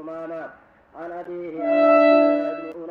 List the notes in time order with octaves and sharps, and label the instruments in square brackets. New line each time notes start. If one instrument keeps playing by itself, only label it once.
[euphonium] D4 [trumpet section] E5